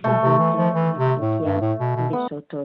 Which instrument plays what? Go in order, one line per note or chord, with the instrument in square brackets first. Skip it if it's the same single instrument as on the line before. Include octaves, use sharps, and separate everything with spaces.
[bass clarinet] B2 [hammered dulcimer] A3
[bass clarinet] C3
E3
F3
E3
C3
A2
G2
A2
B2
B2
[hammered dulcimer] B3